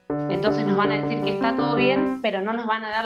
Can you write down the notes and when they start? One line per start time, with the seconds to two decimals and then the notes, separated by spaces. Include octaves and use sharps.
0.10 D3
0.29 G3
0.47 D3
0.66 G3
0.85 D3
1.03 D3
1.22 G3
1.41 C4
1.58 D3
1.77 G3
1.96 C4